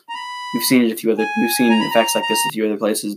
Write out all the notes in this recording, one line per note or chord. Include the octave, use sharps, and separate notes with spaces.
A#5
B5
G#5
A#5
B5
A#5
A#5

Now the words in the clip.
we've seen it a few other, we've seen effects like this a few other places,